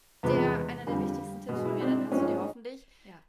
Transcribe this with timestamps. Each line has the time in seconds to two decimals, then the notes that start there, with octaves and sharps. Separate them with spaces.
0.23 E2 C3 F3 G#3 B3
0.87 F2 D3 G3
1.49 B2 G#3
1.65 E4
1.73 D#4
1.80 C4 D4
2.12 G#2 F3 G#3 C#4 D#4
2.33 D#4